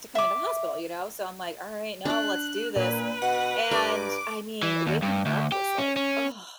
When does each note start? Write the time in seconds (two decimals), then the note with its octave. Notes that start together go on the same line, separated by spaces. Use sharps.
0.15 E5 D6
2.05 D4 D5 F#6
2.76 A#2 B4
3.22 B2 F#5
3.71 G2 A#4 D6
4.63 E3
4.87 D#2
5.02 G2
5.26 D2
5.52 G4
5.78 C#4
5.96 C#4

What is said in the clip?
to come into the hospital, you know. So I'm like, all right, no, let's do this. And I mean, waking her up was like, oh,